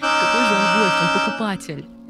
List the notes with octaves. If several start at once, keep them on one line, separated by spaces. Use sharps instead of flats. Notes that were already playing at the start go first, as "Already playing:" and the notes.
C#4 D#4 D6 E6 F#6 G6